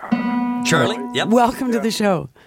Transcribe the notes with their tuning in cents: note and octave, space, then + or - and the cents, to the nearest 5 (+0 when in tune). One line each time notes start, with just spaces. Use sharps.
B3 -20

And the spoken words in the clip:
Charlie. Yep. Welcome to the show.